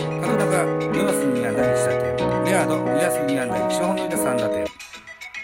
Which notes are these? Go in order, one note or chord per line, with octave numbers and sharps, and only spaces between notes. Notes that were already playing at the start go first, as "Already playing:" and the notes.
Already playing: D#3 B3 G#4 C#5
D#3 B3 G#4 C#5
G#3 C#4 B4
B2 B3 G#4 D#5
B2 F#3 B3 D#4
B3 F#4 D#5
F#3 D#4 F#4 D#5
G#3 D#4 B4 D#5